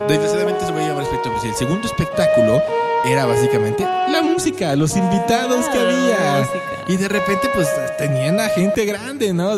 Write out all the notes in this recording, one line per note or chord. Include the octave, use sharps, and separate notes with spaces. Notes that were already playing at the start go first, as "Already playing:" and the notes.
Already playing: G#3
F#4
A#4
C#5
D#5
A#4
G#4
F#4
A#3
C#5
C#5
D#5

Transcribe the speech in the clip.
Desgraciadamente se voy a llamar espectáculo, pero sí, el segundo espectáculo era básicamente la música, los invitados que Claro, había. música. Y de repente, pues tenían a gente grande, ¿no?